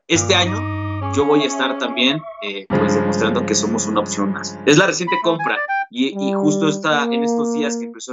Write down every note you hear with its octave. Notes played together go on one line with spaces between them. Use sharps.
G2 A#2 D6
D#4
C#4 G#4
E5 C#6
G2 C#3 F3 G#3
B5
A3
G#5
D5
G5
G3
A#3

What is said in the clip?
este año yo voy a estar también eh, pues demostrando que somos una opción más. Es la reciente compra y, justo está en estos días que empezó